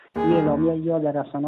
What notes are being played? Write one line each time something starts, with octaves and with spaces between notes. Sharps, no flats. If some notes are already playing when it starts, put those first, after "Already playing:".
D#2 G#4
D#3 G3
D#2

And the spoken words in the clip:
این اعلامیه یا در رسانه